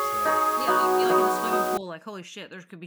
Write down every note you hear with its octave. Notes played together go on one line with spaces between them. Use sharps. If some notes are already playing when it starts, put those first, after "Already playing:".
Already playing: G#4 C#5
D#4 G#4 C#5
F#3 B3 D#4 F#4
F#3 B3 D#4 F#4
F#3 B3 D#4 F#4